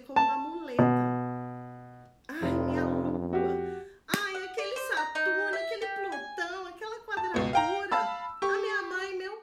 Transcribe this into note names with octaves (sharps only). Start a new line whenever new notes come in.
A5
B2
F1 F2
F#4 G4
F#5
D5
C5
A#5
D#4
E5
G4
G#5
A5
C#2 B2
F5 G5 A#5
F5 A5 B5 E6
G4 C#6